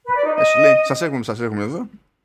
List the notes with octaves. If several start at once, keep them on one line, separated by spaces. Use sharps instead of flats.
B4
D5
D#4
D#5